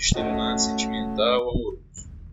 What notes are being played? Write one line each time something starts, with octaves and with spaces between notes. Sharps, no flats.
A3 C#4 F#4 D#5